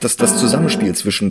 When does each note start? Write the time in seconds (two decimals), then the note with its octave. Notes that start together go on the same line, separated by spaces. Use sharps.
0.20 F#2 G3 A3 A#3